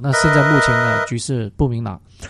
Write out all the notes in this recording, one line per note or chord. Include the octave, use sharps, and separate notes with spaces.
A#4 B4 D#5 E5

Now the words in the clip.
那现在目前呢局势不明朗